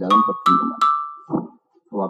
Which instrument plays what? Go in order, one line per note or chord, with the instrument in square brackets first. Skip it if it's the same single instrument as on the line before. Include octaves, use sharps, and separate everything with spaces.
[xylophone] C#6 D#6
D6 E6
D6 E6